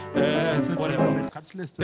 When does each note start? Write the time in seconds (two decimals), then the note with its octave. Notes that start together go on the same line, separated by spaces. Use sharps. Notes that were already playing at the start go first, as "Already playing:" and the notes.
Already playing: G2 D3 F#3
0.14 D3 F#3 A#3 C#4 D4
0.35 E4
0.56 C3 D4
0.77 C#4
0.98 E3 G#3 C4 C#4 E4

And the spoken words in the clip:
Äh, Jetzt drüber mit Katzliste.